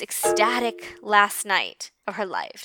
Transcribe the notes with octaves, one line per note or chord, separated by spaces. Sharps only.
F4 A4 A#4 D#5 G#5